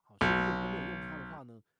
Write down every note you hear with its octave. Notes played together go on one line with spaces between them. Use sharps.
B1